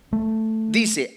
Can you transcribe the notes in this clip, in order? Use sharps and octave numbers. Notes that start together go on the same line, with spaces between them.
A3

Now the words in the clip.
Dice,